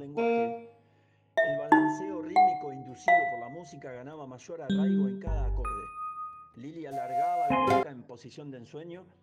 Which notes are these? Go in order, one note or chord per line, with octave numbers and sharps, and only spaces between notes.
A#3
E5
D#4
F#5
F5
G3
G1
D#6
F5
C4 G#5 C6
G3 G#4 F5